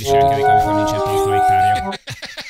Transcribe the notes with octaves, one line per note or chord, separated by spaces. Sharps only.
C#3
F#5
D#4
G4
F#5
G3